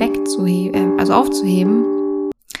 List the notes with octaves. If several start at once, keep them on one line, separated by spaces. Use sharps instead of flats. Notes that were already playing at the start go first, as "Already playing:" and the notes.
Already playing: D4 G4
D4 G4
D4 G4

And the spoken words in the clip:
wegzuheben, äh, also aufzuheben,